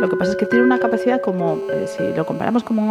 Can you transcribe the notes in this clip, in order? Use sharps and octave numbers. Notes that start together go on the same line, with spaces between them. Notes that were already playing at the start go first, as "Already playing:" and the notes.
Already playing: F#4 F#6
C#5
F#4 G6
C#5
C#5
G4
C#5
C#5